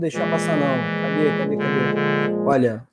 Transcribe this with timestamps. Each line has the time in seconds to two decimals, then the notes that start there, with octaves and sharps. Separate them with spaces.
0.14 A#2 E3 F3 G#3
1.59 D3
1.94 D3